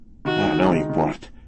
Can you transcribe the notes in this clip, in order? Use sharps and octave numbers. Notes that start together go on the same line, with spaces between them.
D#3 F#4
D#4
G#3
D#3
D#3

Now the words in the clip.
Ah, não importa.